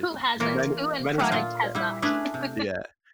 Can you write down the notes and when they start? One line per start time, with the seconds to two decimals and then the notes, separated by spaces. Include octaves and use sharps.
0.40 E3 A#3 F4 A#4 C#5
1.19 D#3 F#3 A3
1.32 A#2 F4
1.75 G3 E4
2.02 A3 C#4 D4 G#4 B4
2.34 C3